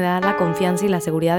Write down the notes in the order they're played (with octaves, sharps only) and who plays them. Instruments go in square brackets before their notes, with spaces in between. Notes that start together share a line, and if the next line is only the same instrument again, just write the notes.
[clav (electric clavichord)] D4 [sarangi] G#4